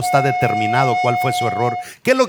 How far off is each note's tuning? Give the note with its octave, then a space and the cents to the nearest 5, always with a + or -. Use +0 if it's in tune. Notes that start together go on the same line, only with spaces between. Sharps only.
F#5 -35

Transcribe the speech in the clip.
está determinado cuál fue su error, ¿qué es lo